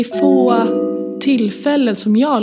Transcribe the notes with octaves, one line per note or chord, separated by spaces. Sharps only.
G3 G#3 F#4 E5
C4 D4 D#4 A#4 B4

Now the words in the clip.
är få tillfällen som jag